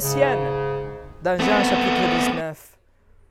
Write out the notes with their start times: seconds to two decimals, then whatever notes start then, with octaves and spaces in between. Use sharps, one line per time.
0.02 G#2 C#3
1.40 A3 B3 C4